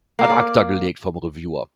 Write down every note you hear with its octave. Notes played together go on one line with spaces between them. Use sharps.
A#3
A#4
D5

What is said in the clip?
an ACTA gelegt vom Reviewer.